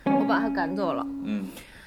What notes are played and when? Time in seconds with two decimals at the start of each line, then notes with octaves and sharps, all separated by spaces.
0.07 C#4